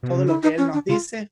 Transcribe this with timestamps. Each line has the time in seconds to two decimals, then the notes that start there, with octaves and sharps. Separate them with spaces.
0.03 B2
0.11 C3
0.19 C#3
0.27 D3 E4
0.43 D#4
0.58 C#4
0.73 D4
0.88 C#3 F4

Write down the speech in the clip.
todo lo que Él nos dice,